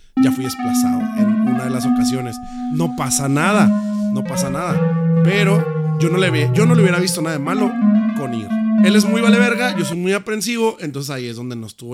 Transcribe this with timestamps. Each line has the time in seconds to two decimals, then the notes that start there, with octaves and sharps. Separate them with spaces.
0.17 C4
0.44 C4
0.59 B3
1.00 A3
1.18 G#3
1.28 A3
1.47 B3
1.56 A#3
1.83 B3
3.44 G3
3.50 G#3
4.25 F3
4.34 F#3
4.70 D#3
4.75 E3
5.16 E3
5.24 D#3
5.32 E3
5.59 D#3
6.00 D#3
6.24 C3
6.28 B2
6.56 E3
6.84 F3
7.46 C4
7.57 B3
7.67 A#3
7.81 G#3
7.95 A3
8.09 A#3
8.50 A3
8.78 G#3
9.05 G3
9.26 G#3
9.33 G3
9.69 F#3
9.75 G3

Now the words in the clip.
ya fui desplazado en una de las ocasiones. No pasa nada, no pasa nada. Pero yo no le, ve, yo no le hubiera visto nada de malo con ir. Él es muy vale verga, yo soy muy aprensivo, entonces ahí es donde nos tuvo